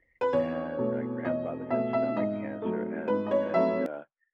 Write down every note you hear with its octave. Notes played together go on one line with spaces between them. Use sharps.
B4
E2 C#5
B2 A3
E2 D#5
B2 A3 E5
E5
G#2 D#5
F#3 A3
G#2 B4
D#5
C#5
F#3 A3 E5